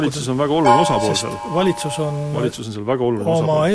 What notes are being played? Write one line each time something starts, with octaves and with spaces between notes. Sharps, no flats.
D5 G#5 A#5 C6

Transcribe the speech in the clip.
valitsus on väga oluline osapool seal. valitsus on valitsus on seal väga oluline oma osapool.